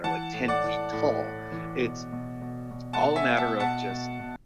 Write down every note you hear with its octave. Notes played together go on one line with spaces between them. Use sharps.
E3 F#5 A5
A2
D5 F#5
E3
A2
A2
E3
B2
B2
B2
B2
F#5 A5
B2
E5 G#5
B2
F#5 A5
B2 F#5 A5
B2
B2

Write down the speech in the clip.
are like 10 feet tall. It's all a matter of just